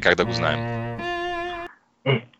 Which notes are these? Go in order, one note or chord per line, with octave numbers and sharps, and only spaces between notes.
A#2
F4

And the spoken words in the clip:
как да го знаем. Е,